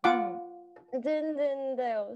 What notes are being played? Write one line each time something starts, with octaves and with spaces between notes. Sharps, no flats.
F4 F#5 D6